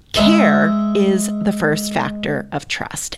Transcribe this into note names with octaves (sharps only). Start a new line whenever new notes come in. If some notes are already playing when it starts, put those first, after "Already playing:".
G#3 E5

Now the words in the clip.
Care is the first factor of trust.